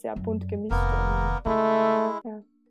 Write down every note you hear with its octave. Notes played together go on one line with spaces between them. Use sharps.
F#2
F1 D#3 A#3 B3 A#4
C#3 G#3 A3 E4